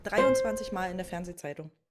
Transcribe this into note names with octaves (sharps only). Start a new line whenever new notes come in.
C5